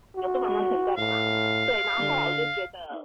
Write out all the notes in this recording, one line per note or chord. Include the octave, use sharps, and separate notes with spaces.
F#4
A2 F5
D3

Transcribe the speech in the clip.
有时候妈妈可能在忙。对，然后后来我就觉得